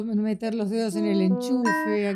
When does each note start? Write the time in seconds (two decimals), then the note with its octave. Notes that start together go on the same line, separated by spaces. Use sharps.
0.93 E4
1.30 B3
1.65 D#4 B5 G6 A#6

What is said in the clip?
meter los dedos en el enchufe.